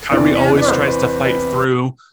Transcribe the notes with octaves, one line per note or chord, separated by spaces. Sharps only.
E2 C3 E3 D5
B4
C5
B4
B4
B4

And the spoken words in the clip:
Khiry always tries to fight through